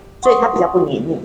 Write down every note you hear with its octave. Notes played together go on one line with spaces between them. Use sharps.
F#5 C6 C#6 D#6